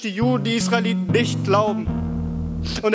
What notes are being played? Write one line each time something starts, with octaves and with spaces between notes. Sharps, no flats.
C#3
F#3
A2 D#3 B3
A3
F1 E2 E3 A#3